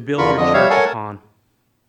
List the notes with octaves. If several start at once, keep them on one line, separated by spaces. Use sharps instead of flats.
E2 D3 F4 A#4 B5 C#6
F2 D3 D#5
G3 C#5 E5 F5
A4 A#4 C#5 F#5 G#5 A5